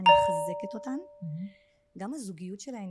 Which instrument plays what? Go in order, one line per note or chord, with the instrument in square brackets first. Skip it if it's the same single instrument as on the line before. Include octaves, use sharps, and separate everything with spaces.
[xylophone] D5 A#5